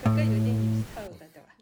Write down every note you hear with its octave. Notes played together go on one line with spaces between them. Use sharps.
A2